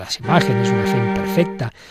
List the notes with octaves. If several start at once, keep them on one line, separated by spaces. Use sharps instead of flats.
G3 A#4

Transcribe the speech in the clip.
las imágenes, una fe imperfecta,